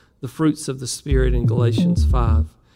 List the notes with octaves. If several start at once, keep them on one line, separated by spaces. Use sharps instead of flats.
G#1
A2
A2
F3
D2
G#1
D#2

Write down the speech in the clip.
the fruits of the Spirit in Galatians 5.